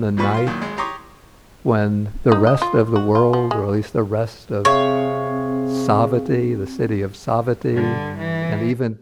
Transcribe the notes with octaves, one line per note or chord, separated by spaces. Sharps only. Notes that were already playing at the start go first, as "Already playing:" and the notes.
A#1 A#2 F3 G3 B4 C#6
F4 C6
F#2 A#2 D#3
G#1 G#3
G4 C#5 A#5 C6 D6 D#6
D#4
D#5
F4
F#4
F4
F3
G#3
C3 C4 G#4 C#5 F5 C#6
G2 D3
E3